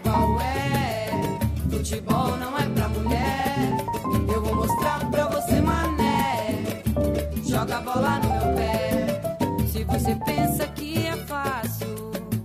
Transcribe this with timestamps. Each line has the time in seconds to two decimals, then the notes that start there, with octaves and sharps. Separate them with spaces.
0.14 A#1 A2 G3 A#5
0.64 F1 E2 C3 E3
1.11 A1 G2 D3 G3 A#5
1.61 G1 F2 C3
2.09 G1 F2 C3 F3 A#3 C6
2.58 C2 C3 F3 A3 C4
3.06 D2 C3 E3 A#3 A#5
3.23 A#5
3.39 G5
3.56 C2 C3 E3 A3
3.71 A5
3.88 A#5
4.04 F2 E3 G3 D4 C6
4.29 C6
4.52 A#1 A2 E3 G3 C4 C6
4.69 A#5
4.78 C6
4.85 A#5
5.01 E2 C3 G3 A#3 A5
5.14 D5
5.26 E5
5.38 F5
5.51 G1 G2 D3 F3 A#3 E5
5.67 A#5
5.83 C6
5.99 E2 C3 F3 A3 A#5
6.07 A5
6.14 A#5
6.48 A1 G2 E3 A3
6.96 G2 D3 A3 D4 D5
7.46 E1 D2 C3 G3 D4
7.94 A#1 A2 E3 A3 C5
8.07 A#5
8.19 A5
8.30 G5
8.43 C2 C3 F3 C4 F5
8.55 G5
8.67 A5
8.79 C5
8.92 A#1 A#2 G3 D4 C5
9.07 D5
9.24 E5
9.41 G2 F3 C4 A#5
9.89 F1 E2 C3 E3 A#3 G5
10.05 G5
10.21 A5
10.38 D2 C3 E3 G3 D4 F5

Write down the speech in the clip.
Qual é? Futebol não é pra mulher. Eu vou mostrar pra você, mané. Joga a bola no meu pé. Se você pensa que é fácil